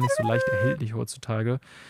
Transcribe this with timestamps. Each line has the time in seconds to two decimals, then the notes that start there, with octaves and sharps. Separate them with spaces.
0.01 B5
0.08 C#5
0.16 D#5
0.24 G#5
0.31 C5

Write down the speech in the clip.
nicht so leicht erhältlich heutzutage,